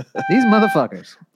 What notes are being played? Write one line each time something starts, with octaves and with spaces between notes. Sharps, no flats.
G5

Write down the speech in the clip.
these motherfuckers,